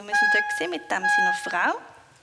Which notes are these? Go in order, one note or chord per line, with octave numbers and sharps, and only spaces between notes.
G#5
G#5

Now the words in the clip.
und wir sind dort gesehen mit dem seiner Frau,